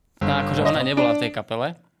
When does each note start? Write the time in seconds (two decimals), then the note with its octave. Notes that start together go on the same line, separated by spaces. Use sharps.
0.21 G1
0.65 D#5
0.97 D4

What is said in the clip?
No, akože Možno? ona nebola v tej kapele,